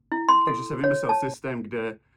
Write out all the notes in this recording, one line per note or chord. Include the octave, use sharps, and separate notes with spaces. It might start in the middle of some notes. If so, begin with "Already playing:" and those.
E4
C6
A4
C#5
A5